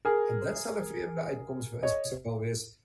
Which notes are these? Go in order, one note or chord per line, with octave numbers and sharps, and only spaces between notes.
G#4 A#4
C#5 D#5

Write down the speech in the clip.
En dit sal 'n vreemde uitkoms vir Israel wees.